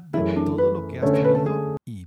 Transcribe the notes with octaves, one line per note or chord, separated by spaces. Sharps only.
F#2 E3 A3 C#4 E4 G#4
D4
B4
D3 A3 C#4 C#5
C#5
B4
A4
G#4